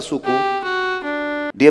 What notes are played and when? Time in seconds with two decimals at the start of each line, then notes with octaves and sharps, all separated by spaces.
0.24 G4
0.64 F#4
1.04 D4